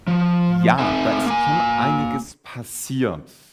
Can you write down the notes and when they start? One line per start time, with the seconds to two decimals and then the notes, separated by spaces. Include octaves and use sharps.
0.07 F3
0.79 C4 D#4 A4 E5 G#5
1.26 A#3 G#5